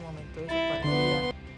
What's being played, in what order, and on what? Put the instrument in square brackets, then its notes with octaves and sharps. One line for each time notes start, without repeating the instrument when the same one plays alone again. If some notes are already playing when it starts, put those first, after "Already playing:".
[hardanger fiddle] E4 [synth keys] A6
[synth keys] D3 D4 [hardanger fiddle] B3 C6